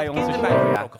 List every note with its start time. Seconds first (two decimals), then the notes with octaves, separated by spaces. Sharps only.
0.16 F2 B3
0.38 A#3
0.50 C3 D#3 G3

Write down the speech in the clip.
het onze kind erbij show, ja.